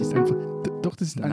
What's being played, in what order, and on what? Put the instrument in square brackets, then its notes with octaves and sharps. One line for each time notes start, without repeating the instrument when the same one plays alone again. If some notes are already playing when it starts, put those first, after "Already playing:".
Already playing: [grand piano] D#3 G#3 B3
[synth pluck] F#4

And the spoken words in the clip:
ist einfach, doch, das ist Nein.